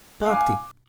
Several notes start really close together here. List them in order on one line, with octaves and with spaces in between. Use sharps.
F#6 F5 D6 G#5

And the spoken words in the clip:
פרקטי.